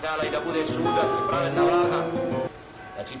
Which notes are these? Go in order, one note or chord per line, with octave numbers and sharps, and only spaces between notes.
F#4
D#4
B2
G#4
G4
C#3
F4
E3
C4
C3